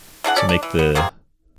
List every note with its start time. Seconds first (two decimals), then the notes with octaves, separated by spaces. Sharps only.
0.24 E3 D4 G#4 F#5
0.36 C#4 A4 D5
0.49 D4
0.63 E3
0.79 B3
0.95 C3 A#3 C4 G#4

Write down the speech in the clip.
so make the